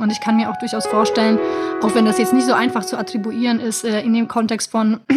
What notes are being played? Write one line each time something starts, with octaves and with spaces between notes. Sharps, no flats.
G#5
F#5
C#5
G#4
B4
G#4
B4
E4
F#4
F#4
F#4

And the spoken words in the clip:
Und ich kann mir auch durchaus vorstellen, auch wenn das jetzt nicht so einfach zu attribuieren ist äh, in dem Kontext von